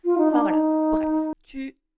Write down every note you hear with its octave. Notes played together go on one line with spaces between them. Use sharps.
F4
D#4
D4
D#4